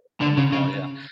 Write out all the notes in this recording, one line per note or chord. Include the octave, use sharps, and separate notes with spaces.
D3
C#3
C#3